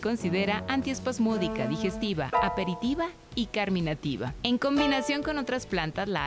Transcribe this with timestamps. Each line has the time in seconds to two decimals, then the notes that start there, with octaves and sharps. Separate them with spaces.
0.18 F#2
1.29 A3
2.33 A#4 B4 E5 F5 A5 B5
4.76 A4 D5 A5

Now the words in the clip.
considera antiespasmódica, digestiva, aperitiva y carminativa. En combinación con otras plantas, la